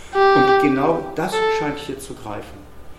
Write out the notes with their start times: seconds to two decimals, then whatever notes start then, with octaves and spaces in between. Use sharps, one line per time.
0.15 G4
1.33 A4